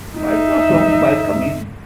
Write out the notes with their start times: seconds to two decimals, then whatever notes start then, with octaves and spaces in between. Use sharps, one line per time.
0.17 D#4 E5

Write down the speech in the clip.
Mas nós somos basicamente